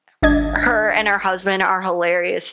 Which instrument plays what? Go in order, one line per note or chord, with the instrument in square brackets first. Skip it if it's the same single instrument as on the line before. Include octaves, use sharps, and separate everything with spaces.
[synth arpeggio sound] G#1 D4 D#5 G#6